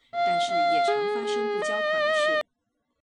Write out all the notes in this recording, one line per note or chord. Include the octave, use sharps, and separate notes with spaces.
F5
F5
G#4
G#4
D#5